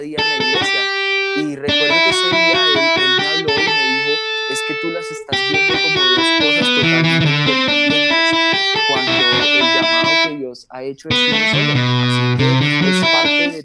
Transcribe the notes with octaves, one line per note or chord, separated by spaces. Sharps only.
A4
A4
F#4
G4
D4
E4
F#4
E4
F#4
E4
F#4
G4
A4
G4
A4
G4
G4
F#4
G4
F#4
E4
D4
B3
E3
E3
E3
D3
C4
D4
D4
E4
E4
G4
A4
G4
E4
F#4
C4
D4
E4
E4
E4
B3
A3
D3
B2
C3
D3
F#3
E4
D4